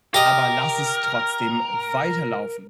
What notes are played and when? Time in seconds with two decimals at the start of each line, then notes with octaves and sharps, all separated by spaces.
0.14 G4 A#4 D#5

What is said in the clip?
aber lass es trotzdem weiterlaufen.